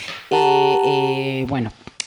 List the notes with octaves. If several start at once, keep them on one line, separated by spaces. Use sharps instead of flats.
G4 F#5 A5 A#5